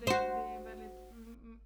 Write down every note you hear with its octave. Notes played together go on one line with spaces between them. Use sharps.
F#4 C5